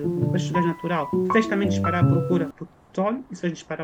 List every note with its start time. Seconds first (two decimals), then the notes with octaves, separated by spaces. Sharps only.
0.04 F3
0.21 D3
0.54 B5
1.13 F#3
1.30 C#6
1.44 E4
1.63 G2
1.84 E6
2.02 C#3
2.14 B4
2.31 C#4